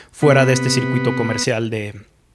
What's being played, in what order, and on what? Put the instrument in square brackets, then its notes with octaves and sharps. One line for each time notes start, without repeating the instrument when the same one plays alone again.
[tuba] C3 [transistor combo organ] B3